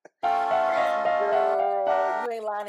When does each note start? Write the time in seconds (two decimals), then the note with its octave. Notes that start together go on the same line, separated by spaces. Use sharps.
0.23 A3 C#4 F4 A4 F5 G5
0.51 E5 F#5
0.77 D#5 F5
1.05 D#5 F5
1.32 E5 F#5
1.59 F5 G5
1.86 D4 G4 A#4 E5 F#5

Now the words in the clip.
Girl, you ain't lying.